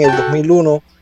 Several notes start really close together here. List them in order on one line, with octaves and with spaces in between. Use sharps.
A5 G5 F#4 A4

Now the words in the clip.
el 2001